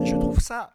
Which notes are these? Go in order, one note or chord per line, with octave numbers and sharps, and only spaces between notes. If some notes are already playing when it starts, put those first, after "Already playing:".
Already playing: F2 C#3 F3 A#3 D4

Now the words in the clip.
je trouve ça